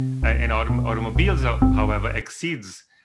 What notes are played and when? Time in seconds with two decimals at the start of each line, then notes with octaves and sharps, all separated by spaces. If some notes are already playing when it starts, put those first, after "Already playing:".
Already playing: C3 C4
0.22 C2
0.69 B2
1.16 B1
1.62 G1 C4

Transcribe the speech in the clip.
in autom- automobiles, however, exceeds